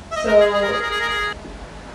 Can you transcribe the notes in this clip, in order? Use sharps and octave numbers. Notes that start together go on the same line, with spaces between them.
E5
D#5
A#4
G#4
G#4
A#4
G#4
A#4
G#4
A#4
G#4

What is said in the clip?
So,